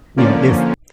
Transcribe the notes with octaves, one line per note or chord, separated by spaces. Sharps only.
D3 F3 A#3 C#4 D5